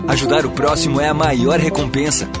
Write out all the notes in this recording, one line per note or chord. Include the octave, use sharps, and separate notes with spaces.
E3
F4
F2
A#3
E3
E2
C3
F3
G3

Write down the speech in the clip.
Ajudar o próximo é a maior recompensa.